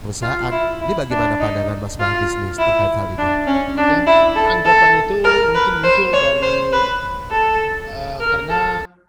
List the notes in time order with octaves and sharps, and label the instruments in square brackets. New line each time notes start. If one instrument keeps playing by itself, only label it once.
[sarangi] F4
E4
E4
D4
D#4
F4
E4
D4
C#4
D4
E4
A4
A4
A#4
B4
C5
C#5
C5
B4
A4
A#4
A4